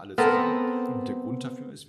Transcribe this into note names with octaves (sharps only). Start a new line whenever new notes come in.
B3 C4 A4 A#4